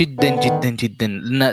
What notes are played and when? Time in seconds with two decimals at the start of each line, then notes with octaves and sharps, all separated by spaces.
0.18 D3 B3
0.37 B3
0.46 D#3